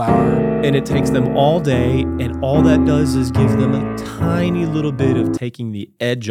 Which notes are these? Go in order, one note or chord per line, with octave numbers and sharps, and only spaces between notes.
C2 C3 D#3 F#3 A3
C2 C3 D#3 F#3 A3
E2 C3 F#3 C4 E4
E2 C3 F#3 C4 E4
A1 A2 G#3
A1 A2 G#3
G#1 G#2 E3 C4 E4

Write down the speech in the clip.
hour. and it takes them all day. And all that does is give them a tiny little bit of taking the edge